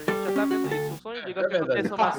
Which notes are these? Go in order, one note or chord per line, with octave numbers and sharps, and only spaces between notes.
G3 A4
G4
C#4
F#4
D2
A4